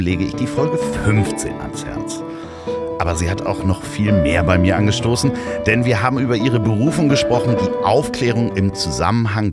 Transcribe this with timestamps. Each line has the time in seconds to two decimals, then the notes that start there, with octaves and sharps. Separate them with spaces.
0.10 D3
0.33 D3
0.57 B3 B4
0.80 D2
1.04 D3
1.16 G4
1.26 E4 A4
1.50 D3
1.74 D3
1.96 E4
2.20 E3
2.43 E2
2.67 E4 B4
2.90 E4
3.13 E3
3.36 D3
3.60 E4
3.83 D3
4.07 D2 D5
4.30 D3
4.53 E4
4.76 B2
5.00 E2
5.23 B3
5.47 E2 D5
5.70 E2
5.93 E2
6.17 D3
6.40 E4
6.63 A3
6.86 D3 E5
7.10 E4 D5
7.33 D3 B4
7.48 D5
7.57 B3 B4
7.80 B3
8.03 B3
8.27 G3
8.50 G2
8.73 G3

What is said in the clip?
lege ich die Folge 15 ans Herz. Aber sie hat auch noch viel mehr bei mir angestoßen, denn wir haben über ihre Berufung gesprochen, die Aufklärung im Zusammenhang